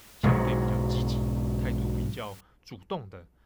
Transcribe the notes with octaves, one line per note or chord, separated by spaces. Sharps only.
B1 G#2 F#3